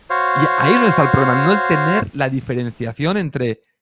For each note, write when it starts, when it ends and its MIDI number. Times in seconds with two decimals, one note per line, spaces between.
0.10 2.00 66
0.10 2.00 72
0.10 2.00 73
0.10 2.00 77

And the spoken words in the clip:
Y ahí es donde está el problema, no tener la diferenciación entre